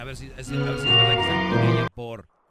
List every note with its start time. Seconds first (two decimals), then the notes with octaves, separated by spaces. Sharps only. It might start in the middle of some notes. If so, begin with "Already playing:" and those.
0.44 C#3 B3 F6
0.84 A#2 F#4 G4 F5 F7
1.18 F#2 E3 B3 A#5 C6 D6
1.52 A#2 E3 F3 G3 G6